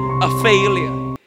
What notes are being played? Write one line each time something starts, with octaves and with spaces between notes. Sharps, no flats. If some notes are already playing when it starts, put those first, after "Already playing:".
Already playing: C2 C3 G3 A#5 C6
C#6
C6
C6
C#6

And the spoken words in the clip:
a failure.